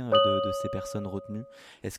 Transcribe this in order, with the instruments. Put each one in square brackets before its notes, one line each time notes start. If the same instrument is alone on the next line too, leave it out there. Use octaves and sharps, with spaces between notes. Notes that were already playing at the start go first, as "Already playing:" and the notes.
[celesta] C#5 D#6 F#7